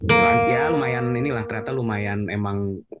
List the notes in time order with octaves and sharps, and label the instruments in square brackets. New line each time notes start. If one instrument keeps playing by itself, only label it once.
[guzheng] A#3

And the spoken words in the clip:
ya lumayan inilah ternyata lumayan emang